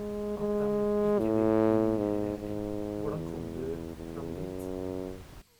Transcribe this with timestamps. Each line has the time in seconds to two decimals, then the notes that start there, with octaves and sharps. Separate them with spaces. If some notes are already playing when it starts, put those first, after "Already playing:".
Already playing: G#3
0.39 G#3
1.19 A2
1.98 G#2
2.38 G#2
3.17 E2
3.96 E2
4.35 F#2